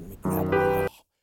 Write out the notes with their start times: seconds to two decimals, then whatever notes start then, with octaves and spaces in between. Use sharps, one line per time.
0.25 F#2 D#3 F#3
0.52 G4 B4